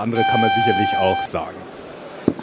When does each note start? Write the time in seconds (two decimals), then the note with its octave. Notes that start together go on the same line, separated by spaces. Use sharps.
0.16 G5